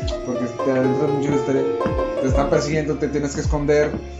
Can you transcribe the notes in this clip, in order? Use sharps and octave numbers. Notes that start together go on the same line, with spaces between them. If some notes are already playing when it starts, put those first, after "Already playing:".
Already playing: E5
D#5
D5
C5
G#4
G#4
A4
A#4
C5
C5
C#5
C#5
D5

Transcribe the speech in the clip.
porque te adentras mucho en la historia. Te están persiguiendo, te tienes que esconder